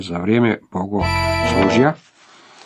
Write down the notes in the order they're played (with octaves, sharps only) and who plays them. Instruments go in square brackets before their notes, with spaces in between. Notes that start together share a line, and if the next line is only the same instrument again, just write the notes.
[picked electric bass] F1 [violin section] E4 D7 [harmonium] E5 A5
[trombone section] E2 A#2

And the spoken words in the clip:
za vrijeme služja,